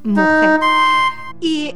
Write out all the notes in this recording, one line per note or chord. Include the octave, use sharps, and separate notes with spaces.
D#4
C6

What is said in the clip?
mujer. Y